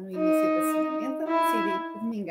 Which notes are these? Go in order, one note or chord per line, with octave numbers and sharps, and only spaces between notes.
D#4
E4